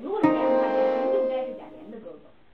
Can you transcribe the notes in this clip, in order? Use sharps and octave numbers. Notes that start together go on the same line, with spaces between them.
A#2 A3 C4 D#4 C5